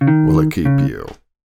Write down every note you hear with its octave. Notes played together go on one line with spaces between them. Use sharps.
C#3
D#3
C#3